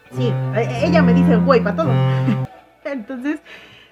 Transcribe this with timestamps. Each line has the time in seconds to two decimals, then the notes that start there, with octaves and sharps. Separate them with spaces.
0.13 C3
0.74 F2
1.84 C3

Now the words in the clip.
Sí, e- ella me dice güey para todo. Entonces,